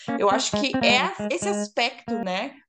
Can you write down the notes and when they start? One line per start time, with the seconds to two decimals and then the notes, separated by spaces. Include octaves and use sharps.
0.08 A#3 C#4
0.31 C4
0.53 G#3
0.74 C4
0.81 A#3
0.89 G#3
0.97 F#3
1.19 G#3
1.42 G#3
2.08 A#3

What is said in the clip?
Eu acho que é esse aspecto, né?